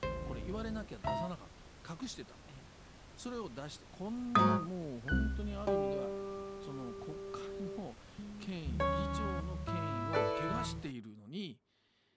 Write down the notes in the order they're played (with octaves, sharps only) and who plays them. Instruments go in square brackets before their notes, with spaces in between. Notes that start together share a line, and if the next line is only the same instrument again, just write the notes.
[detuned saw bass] A1 [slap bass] D#2 C#3 G3 [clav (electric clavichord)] C5
[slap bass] C#2 G#2 [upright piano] E5 A#5
[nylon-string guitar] G#2 F#3 [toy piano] D#6
[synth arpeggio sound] C2 F#6
[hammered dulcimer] G3
[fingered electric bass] G#3
D2 D#3 F#3
[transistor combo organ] C#4 [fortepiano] C#5
[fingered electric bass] G#2 [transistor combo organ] E4
[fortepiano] A4 B4 D5
[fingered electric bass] D1 E3